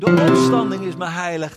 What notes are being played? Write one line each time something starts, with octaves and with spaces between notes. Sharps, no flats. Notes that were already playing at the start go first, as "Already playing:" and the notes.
F3
E3
C3